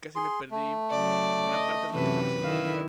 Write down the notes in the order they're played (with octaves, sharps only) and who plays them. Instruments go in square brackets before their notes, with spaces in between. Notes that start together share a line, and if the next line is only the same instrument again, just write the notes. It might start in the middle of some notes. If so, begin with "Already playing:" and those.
[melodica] G#4 C6
A3
[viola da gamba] C#3 F#3 [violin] D5
[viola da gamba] D#5
[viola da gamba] F#2 C3 E3 [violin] B4
[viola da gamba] D#3 E4 [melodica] F5